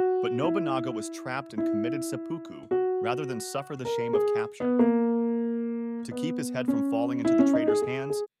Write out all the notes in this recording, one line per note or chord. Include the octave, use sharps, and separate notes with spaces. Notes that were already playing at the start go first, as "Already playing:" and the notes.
Already playing: F#4
E4
E4
F#4
A#4
G#4
B3
A#3
B3
C#4
E4
C#4
D#4
G#4
G#4
G#4